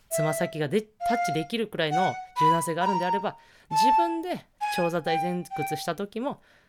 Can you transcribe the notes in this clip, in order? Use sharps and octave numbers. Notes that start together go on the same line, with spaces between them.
E5
F5
F#5
B5
B5
A#5
A5
G#5
G5
G5